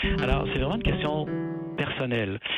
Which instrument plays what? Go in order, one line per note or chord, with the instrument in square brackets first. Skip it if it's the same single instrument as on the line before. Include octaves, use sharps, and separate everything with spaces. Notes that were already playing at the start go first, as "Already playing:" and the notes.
[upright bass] D3 [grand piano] G3
[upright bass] E3
D3
D3
C#3
[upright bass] D3 [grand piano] F#3
[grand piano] E3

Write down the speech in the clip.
Alors, c'est vraiment une question personnelle.